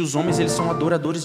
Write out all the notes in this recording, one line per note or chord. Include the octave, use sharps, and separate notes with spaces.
E4
C2 A#2 F3 A3 F4
A4
D5
C6
D6